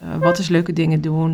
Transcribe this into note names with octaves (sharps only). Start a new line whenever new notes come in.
C5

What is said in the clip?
Uh, wat is leuke dingen doen?